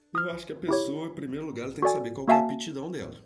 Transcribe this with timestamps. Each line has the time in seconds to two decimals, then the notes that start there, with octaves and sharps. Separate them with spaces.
0.15 D#6 F6
0.69 E4 G4 C#5
1.82 F#4 A4 D5 G#5
2.28 A#3 F#4 E5 F5 G#5 A5